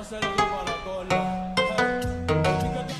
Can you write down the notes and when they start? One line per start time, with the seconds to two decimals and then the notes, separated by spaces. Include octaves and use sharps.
0.22 G4
0.38 G#4
0.67 D5
1.10 F#3
1.57 C5
1.78 B3
2.28 D#3
2.44 F#3